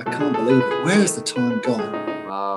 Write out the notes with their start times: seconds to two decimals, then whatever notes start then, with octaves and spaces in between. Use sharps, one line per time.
0.06 B2 F#3 A3 A4
0.20 G#4
0.34 A4
0.50 B4
0.60 B4
0.71 G#4
0.93 D#3 A3
1.36 B4
1.50 B4
1.64 A4
1.79 A2 G#3 G#4
1.94 D#4
2.07 D#4